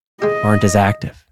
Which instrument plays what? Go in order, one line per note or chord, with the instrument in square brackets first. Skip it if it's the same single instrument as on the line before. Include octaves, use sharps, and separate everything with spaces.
[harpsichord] G#3 G4 [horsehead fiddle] D#5